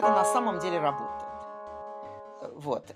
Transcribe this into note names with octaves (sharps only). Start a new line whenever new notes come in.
G#3 C#5